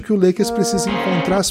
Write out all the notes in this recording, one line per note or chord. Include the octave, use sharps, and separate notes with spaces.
A#3
C4 C#4 G#4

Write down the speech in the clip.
que o Lakers precisa encontrar as